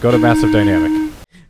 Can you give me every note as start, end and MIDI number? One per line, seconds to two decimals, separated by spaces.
0.11 1.04 63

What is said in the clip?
Go to Massive Dynamic."